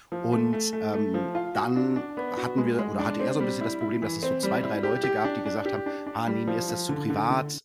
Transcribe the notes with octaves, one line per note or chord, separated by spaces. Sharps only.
F3
A3
A3
A3
A3
F3
F4
F#4
D4
D4
B3
F#4
G#3
G#3
D4
C4
G3
E4
E4
E3
C4
G3
E4
G4
G4
D4
D4
G4
D4
D4
G3
F3
F3
D3
D3
D3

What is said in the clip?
Und ähm, dann hatten wir oder hatte er so ein bisschen das Problem, dass es so zwei, drei Leute gab, die gesagt haben, ah, nee, mir ist das zu privat,